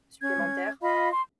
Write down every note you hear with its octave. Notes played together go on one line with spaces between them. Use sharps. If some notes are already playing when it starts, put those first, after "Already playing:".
C#4 G#6
F4 D#5 F5 B5
C6